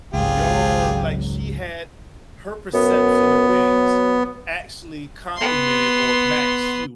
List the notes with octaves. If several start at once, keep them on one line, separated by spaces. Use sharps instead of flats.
G#1 C#2 F#3 F4 G4 G#4
F#2 B3
F#3
B3 C6